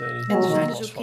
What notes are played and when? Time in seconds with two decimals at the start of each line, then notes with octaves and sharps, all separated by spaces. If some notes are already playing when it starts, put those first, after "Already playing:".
Already playing: E6 A#6 E7
0.27 G#3
0.34 F#3
0.48 D#3